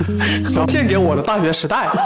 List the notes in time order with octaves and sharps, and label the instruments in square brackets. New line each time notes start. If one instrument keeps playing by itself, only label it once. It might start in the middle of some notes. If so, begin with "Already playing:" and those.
Already playing: [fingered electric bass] F#2
[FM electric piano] G#3
D#4
C4
C3
F#3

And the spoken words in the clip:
然后献给我的大学时代。